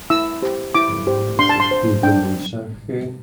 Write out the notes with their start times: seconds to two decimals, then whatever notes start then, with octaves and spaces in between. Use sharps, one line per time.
0.10 E4 E6
0.42 G4 C5
0.75 E4 D6
1.07 G4 C5
1.39 D4 C6
1.49 A5
1.60 C6
1.71 C5
2.03 D4 G5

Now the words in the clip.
Tenemos aquí otro mensaje.